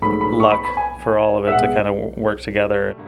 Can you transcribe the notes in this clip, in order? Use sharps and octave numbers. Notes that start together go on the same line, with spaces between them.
G#2 F#3 A3 B5
B5
C#6
B5
B5
G#5
E5
B2 G#3 F#5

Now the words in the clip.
luck for all of it to kind of work together.